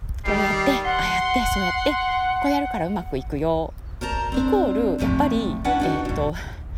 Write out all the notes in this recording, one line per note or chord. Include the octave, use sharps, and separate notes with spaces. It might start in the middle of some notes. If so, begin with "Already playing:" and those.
D#3 G3 C7
F#5 C6
A#4 C5 A5 A#5
C4 D4 C5
E2 G#2 C3 F3 A3
C#4 D4 E4 B4 F#5 G#5
D4 D#4 F#4
G#2 B2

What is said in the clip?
こうやってああやってそうやってこうやるからうまくいくよ。イコールやっぱり、えーっと